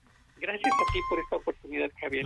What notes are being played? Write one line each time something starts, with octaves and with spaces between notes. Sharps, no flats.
G5
C#6
C6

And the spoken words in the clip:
Gracias a ti por esta oportunidad, Javier.